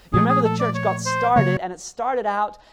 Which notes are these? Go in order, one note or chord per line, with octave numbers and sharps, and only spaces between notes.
A#2 F3 A3 G#4
G#4
A4
D5
C#5
C5
C#3 F#3 A#3 C#5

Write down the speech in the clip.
You remember the church got started, and it started out